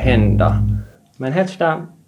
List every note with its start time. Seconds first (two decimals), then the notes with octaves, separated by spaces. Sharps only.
0.02 A#1 G#2